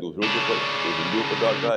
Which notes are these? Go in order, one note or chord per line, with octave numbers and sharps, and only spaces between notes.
C#3 D4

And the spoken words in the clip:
دوسروں کے اوپر۔ کوئی ہندوؤں پر ڈال رہا